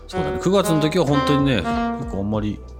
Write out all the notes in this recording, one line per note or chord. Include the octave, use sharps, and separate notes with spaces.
F#3
G#3
C4
A#3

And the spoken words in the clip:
そうだね。9月の時は本当にね 結構あんまり